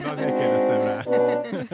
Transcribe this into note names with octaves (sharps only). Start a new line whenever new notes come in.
G#3 C4 D4 D#4 F#4
B2 C#4 D4 B4